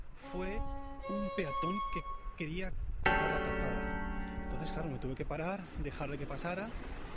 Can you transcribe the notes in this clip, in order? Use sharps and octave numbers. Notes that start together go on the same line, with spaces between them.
C#4
C#5
C#6
F#3 A3 C#4 D4 G4 A4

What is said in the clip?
fue un peatón que quería cruzar la calzada. Entonces, claro, me tuve que parar, dejarle que pasara